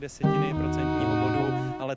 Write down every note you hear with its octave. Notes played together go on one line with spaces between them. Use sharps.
D3 D#3 G3 C4 G4
E2 D#4 F#4
A2
C3